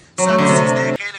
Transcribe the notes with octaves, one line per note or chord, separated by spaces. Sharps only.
F#3
A3
D3
C3